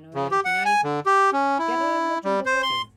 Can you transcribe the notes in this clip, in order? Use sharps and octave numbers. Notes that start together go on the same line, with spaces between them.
C#3
G4
F#5
G#5
D3
G4
C#4
E4
G3
C5
C6